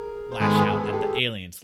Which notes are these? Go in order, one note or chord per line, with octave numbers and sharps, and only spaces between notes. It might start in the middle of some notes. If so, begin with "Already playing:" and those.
Already playing: G#4 A#4
C5
G#2 D#3 G#3 B3 A4 B4
A4
G#4
G4 A4